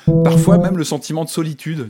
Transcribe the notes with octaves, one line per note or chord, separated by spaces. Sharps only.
E3
F3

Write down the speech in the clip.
parfois même le sentiment de solitude.